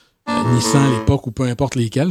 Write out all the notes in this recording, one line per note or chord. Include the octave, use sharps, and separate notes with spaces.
A#3 D4
E2
A2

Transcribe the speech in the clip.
euh, Nissan à l'époque ou peu importe lesquels.